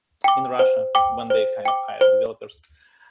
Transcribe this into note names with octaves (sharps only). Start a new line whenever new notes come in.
G5 D6
C5
G5 D6
C5
G5 D6
C5